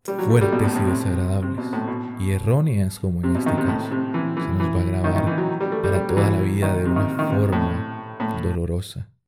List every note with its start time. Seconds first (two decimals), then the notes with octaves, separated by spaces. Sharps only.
0.08 G3
0.19 F#3
0.30 A3
0.41 G3
0.52 B2
0.64 A2
0.76 A2
0.87 C3
1.42 C3
1.58 B2
1.73 A2
1.88 B2
3.24 C3
3.35 B2
3.46 D#3
3.58 C3
3.68 A2
3.91 C3
4.14 E3
4.37 E3
4.60 E3
5.04 D#3
5.16 D#3
5.27 E3
5.38 F#3
5.61 G3
5.72 A3
5.84 G3
5.95 G3
6.09 F#3
6.17 E3
6.62 D#3
6.85 C3
6.96 D#3
7.19 D#3
7.30 C3
7.53 A2
8.20 A2